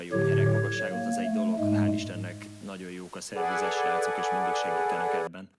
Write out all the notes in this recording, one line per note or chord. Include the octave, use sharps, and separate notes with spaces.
A2 D3 F#3 G4 C#5
C#5
A#3
A3
G#2 G#3
G#4 A4 B4 D5 F#5 G#5